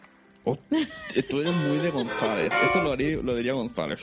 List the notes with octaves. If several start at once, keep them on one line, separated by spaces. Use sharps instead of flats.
F3 F#4 C5
G#2 C3 B3
C4 F4 F#4 D5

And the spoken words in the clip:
Oh, tú eres muy de González. Esto lo, haría, lo diría González.